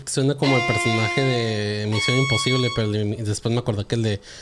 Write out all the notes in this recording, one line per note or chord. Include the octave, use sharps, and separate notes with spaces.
F4
C#6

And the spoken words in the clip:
Suena como el personaje de Misión Imposible, pero después me acordé que el de